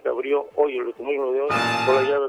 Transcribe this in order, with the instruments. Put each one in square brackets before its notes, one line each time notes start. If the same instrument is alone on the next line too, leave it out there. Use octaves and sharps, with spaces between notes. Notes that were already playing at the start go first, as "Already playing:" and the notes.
[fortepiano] A1 A#2 [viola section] F5 A5 [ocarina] G#5 [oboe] D#6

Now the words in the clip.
que abrió hoy, el automovilismo de hoy, por la llave